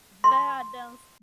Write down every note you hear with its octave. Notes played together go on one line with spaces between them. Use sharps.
C6